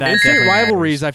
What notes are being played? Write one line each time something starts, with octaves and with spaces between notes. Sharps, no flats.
A#6
G#6
C7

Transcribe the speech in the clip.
that In-state rivalries, matters.